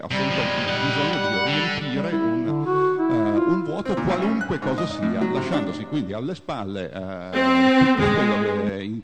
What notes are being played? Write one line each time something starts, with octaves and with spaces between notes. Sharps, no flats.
C3 G3
F3 G#3
D#4 F#5
F#5
D3
G3
E4
D3
F#4
E4
F4
C4
A#2
B1
C#4
F#6
G#2
D#5
D#4
A2
F#3
C3
D4
C4
G#3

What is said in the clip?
assoluto bisogno di riempire un Uh, un vuoto qualunque cosa sia, lasciandosi quindi alle spalle uh, tutto quello che in